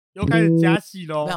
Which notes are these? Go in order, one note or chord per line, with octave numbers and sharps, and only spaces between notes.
F2
C#3
E3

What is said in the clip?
又开始加戏喽！